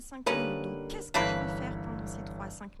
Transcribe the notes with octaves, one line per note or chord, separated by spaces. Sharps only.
D3 G3 A#3 C#4 D#4 B4
G1 E3 A3 A#3 C#4 B4